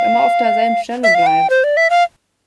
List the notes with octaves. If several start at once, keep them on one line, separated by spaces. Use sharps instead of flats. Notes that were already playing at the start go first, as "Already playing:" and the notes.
Already playing: F5
E5
F5
G5
C5
D5
E5
F5